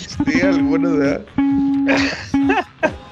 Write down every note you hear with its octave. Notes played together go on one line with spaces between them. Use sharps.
D4
C#4
C4
C#4
C#4
C#4